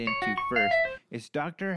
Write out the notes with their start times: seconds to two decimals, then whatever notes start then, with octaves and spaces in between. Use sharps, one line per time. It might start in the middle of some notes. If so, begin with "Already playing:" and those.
0.07 C#5
0.22 F#4
0.38 C#6
0.56 F5
0.71 E5
0.85 C5